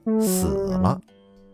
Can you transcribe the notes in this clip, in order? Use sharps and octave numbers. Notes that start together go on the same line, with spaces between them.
A3
F#3
G3
F#3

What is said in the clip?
死了。